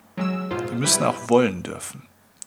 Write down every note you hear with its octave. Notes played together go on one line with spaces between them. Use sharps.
F#3 G#3 E6
G#2 B2 F4 C5
B2 G3 E4 G4 B4